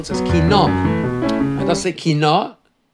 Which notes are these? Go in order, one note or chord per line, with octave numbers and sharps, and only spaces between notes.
F#3 B3
E2
D3 F#3
F#2
E3 A3
B2
A3 C#4 E4
C#3
G3 C#4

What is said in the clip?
It says Kinom. It doesn't say Kina